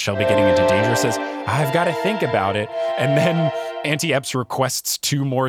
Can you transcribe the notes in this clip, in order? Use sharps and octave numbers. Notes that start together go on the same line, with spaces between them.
A#3 D4 G4 C5 E5
E4 A#4 F5 A5
F4 A#4 E5 G5